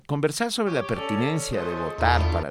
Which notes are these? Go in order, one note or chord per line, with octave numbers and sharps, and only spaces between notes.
G4 C#5
C#4 A4 D5
A#2 G#3 A3 C5 D#6
E2 D#4 E4 A4
D3 D4 E4 F4